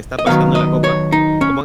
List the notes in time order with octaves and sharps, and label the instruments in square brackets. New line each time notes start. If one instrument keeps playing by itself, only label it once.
[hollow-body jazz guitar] D#5
D#3 F#3 B3 F5
D#5
C#5
D#4
C#4